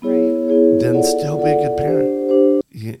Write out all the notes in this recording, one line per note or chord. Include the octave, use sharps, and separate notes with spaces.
B3 E4 G#4 C#5
B3 E4 G#4 C#5
F4 A4 D5 F#5
F4 A4 D5 F#5
D4 G4 C5
D4 G4 C5